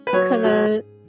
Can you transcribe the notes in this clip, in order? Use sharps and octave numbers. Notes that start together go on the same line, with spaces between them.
B4
F#3 C#5
B2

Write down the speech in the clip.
可能